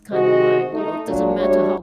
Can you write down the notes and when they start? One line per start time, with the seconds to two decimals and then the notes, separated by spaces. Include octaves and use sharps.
0.12 C3 D#3 F#4 G#4 C5 D#5
0.73 A3 D#4
1.07 A#2 F#3 D4
1.38 G3 A3 D4 F#4 C#5